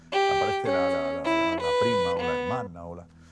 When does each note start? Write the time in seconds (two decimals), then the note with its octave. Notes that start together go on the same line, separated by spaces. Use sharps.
0.13 G4
0.66 C#4
1.25 E4
1.61 B4
2.20 B3